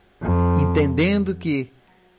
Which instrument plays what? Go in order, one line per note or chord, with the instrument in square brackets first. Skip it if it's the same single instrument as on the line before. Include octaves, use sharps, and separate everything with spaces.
[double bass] F2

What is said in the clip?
Entendendo que